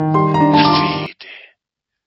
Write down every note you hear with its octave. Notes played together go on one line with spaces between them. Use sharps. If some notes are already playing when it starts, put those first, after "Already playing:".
Already playing: D#3
G3 C6
A#5
D4
A5
F4 D6
C6